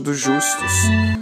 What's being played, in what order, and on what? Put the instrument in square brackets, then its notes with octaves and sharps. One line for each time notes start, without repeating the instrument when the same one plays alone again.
[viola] D4 G5
[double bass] F#2 [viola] A5 B5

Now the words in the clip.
dos justos,